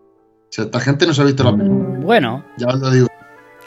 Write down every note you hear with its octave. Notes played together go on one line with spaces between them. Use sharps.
G#2
G#3
G3
C3
F#3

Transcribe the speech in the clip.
Si esta gente no se ha visto la peli, Bueno, ya os lo digo.